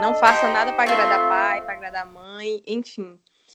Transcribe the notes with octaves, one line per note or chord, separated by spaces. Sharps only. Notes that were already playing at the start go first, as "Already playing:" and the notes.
Already playing: D4 A4 D#5
D#4 G4 C5 G5
A3 C4 F4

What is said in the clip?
Não faça nada para agradar pai, para agradar mãe, enfim.